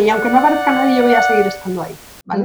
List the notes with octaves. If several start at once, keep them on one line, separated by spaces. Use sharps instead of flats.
D5 F#5